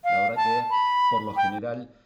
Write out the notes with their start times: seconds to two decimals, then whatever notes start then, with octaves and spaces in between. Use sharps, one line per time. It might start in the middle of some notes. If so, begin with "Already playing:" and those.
0.04 F5
0.36 A5
0.70 B5
1.36 G5